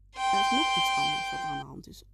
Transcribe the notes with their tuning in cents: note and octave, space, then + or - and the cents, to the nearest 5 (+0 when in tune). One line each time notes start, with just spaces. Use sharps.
G5 +0 C6 +0